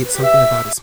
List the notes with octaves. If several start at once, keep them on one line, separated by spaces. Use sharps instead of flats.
B4
G4
E5